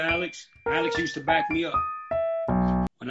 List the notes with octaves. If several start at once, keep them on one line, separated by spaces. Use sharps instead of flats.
D7
A#4
A6
G#5
D7
D#6
E5
B1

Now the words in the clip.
Alex. Alex used to back me up. When